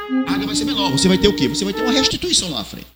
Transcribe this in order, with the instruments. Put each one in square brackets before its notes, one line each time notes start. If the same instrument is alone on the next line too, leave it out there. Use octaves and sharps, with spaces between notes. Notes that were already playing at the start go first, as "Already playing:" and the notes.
Already playing: [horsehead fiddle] G#4
[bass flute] C4
C#4
D4
[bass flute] C#4 [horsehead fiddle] A#4
[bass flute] D4
[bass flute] D#4 [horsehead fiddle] A4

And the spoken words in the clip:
carga vai ser menor. Você vai ter o quê? Você vai ter uma restituição lá na frente.